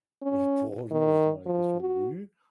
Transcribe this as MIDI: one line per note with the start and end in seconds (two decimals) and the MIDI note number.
0.22 0.64 61
0.91 1.30 51
1.46 1.76 53
1.80 2.08 66